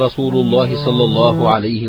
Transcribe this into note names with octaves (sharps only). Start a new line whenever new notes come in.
F#3
D3
E3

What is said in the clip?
رسول الله صلى الله عليه